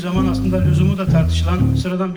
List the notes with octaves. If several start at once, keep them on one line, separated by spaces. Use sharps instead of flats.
G#1 B2 C4
F2 D3
A#1 C3 D#3 E3
E2
D2 A2 C4